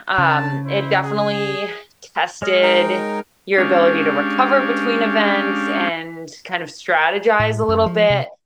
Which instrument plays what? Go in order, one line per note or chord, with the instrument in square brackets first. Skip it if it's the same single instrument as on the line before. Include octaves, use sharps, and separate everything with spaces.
[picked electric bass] C#3 [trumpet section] A5
[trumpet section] E4 C5
G#4
[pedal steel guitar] G#3 C#5 F6 [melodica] D#5
[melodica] D#4 A#4 G5
[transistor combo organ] G#3 C#4 D4 G4 F5
[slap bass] A2
F#2
F3
C3